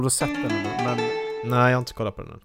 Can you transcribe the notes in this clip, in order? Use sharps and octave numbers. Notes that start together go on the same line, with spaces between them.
D4
C#4
E4
F#4
G4
A4
A4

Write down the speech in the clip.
du har sett den nu, men Nej, jag har inte kollat på den än.